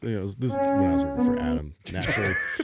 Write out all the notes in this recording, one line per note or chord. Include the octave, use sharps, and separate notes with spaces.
C#4
B3